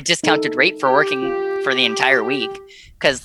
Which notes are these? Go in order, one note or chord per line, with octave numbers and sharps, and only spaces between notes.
D#4 A4
G4
F4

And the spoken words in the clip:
discounted rate for working for the entire week because,